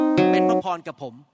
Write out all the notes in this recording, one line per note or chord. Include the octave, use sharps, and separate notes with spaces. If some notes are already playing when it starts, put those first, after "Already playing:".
Already playing: C4 D#4
F#3